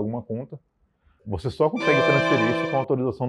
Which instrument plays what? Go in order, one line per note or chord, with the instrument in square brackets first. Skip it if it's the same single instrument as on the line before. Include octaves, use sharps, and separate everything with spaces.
[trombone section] E3 [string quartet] C5 D5 D6